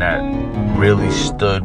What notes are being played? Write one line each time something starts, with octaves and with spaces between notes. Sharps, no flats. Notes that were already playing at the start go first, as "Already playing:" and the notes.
Already playing: D#3
C#4
A#2
G#2
D#3
C#3 A#3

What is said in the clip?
that really stood